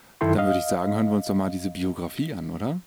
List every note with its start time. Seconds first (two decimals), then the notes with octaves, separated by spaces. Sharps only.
0.21 F#2 D#3 E4 A4 G5 C6
0.38 D#5 F5